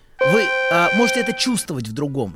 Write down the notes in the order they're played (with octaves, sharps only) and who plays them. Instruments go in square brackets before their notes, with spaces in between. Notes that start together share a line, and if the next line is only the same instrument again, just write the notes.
[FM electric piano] C5 [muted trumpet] G5